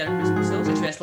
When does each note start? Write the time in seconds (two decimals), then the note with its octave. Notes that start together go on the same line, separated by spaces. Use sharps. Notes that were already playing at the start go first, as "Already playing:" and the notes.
0.06 F3 F#4
0.21 G#2 F#4
0.36 G#3 G#4
0.51 G#3
0.65 D#3 C5